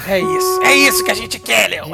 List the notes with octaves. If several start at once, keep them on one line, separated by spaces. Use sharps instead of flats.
F#4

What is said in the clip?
É isso. É isso que a gente quer, Léo.